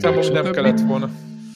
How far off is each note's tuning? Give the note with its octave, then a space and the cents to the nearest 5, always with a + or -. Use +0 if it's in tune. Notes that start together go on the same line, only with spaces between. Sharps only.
F#4 +40 C5 +0
D#3 +15 A3 +0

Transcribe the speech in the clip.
meg hogy nem kellett volna.